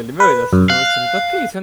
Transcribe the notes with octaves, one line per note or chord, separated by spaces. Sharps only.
B4
F#2
F5 F#6